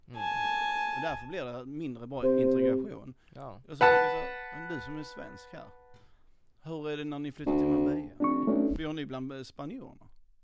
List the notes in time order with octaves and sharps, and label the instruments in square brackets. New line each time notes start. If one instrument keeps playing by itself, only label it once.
[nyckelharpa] G#5 A5
[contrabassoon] C3 [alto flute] C5
[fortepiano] B4 F#5 A5
[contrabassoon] D2
[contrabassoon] F1 [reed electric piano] D4 C#6
[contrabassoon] B1 [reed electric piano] A3 C#4 D4